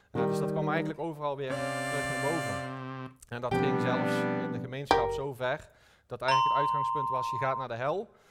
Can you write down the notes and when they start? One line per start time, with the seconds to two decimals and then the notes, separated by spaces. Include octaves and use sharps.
0.15 D#3 G3
1.50 C3 C#4 D5 F5
3.51 B2 F3 G3 B3 C4 D4 G4
4.91 F#1 G4 A#4
6.28 A#5 C6